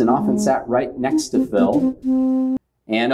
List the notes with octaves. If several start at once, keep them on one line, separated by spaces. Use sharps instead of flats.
B3
G#3
D#4
C4
B3
D4
C4
C4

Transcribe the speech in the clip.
and often sat right next to Phil. And